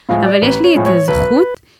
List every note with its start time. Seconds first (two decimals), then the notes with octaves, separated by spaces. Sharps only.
0.09 A2 F3 G#3 F5
0.26 D5
0.42 A1 B4
0.64 C#5
0.75 A2 F3 G#3
0.86 C#5
1.08 B1 B4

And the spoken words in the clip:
אבל יש לי את הזכות